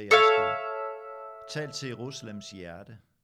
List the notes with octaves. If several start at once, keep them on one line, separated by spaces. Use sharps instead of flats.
A4 C#5 E5 F5